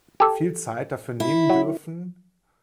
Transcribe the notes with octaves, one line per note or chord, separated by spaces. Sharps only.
G4 A4
E4
F#3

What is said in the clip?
viel Zeit dafür nehmen dürfen,